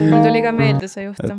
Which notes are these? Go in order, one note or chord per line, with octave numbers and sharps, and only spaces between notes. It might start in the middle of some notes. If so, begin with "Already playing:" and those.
Already playing: D#3 G#3
A#3
C#3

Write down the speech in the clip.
mul tuli ka meelde see juhtum.